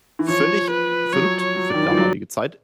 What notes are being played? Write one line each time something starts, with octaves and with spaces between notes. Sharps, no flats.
E3
F3 C#5
B4
F#3 C#5
C#5
F#3
D#3 D5
E3
F3
F#3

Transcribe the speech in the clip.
völlig verrückt für die damalige Zeit.